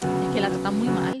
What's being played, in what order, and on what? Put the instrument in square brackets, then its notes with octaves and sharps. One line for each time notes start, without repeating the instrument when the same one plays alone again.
[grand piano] D2 C#3 F#3 B3 F#4
D2 C#3 F#3 B3 F#4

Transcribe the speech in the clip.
es que la tratan muy mal.